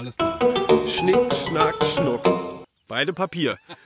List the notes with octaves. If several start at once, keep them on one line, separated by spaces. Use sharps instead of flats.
E4
B3
G4
D2
G#5
B3
C#3
B5
A4
D3
C#4
F2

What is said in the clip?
Alles klar. Schnick, Schnack, Schnuck. Beide Papier.